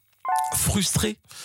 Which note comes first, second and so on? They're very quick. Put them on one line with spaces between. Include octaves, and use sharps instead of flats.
C6 F#5 A5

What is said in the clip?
frustrés.